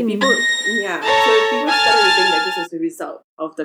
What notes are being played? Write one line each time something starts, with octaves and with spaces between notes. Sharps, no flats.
A#6
A4 C#5 A5 A#5
G#5 A5 F6 A6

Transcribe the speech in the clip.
And people, yeah, so people started to think that this was the result of the